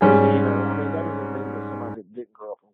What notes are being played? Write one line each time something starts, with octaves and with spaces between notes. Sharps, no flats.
G#2 G3 C#4 G#4